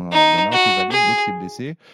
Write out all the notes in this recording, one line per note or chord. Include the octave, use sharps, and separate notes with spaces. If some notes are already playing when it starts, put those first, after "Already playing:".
D#4
F#4
G#4